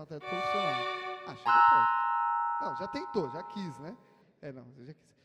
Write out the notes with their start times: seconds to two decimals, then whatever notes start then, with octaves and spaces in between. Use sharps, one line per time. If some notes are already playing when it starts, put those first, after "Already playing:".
0.23 F#4 D5
1.46 G#5 A#5 C6 E6 F#6